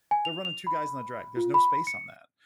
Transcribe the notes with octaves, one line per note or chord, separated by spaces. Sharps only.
G#5
F7
F7
B5
F4
B5
C#7